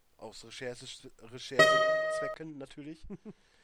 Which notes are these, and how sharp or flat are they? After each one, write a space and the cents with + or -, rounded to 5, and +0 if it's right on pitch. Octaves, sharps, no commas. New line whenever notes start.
D#5 +15